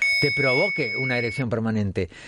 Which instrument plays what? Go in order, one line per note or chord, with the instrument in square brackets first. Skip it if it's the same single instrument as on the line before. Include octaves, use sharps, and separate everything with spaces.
[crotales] C#7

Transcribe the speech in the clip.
te provoque una erección permanente.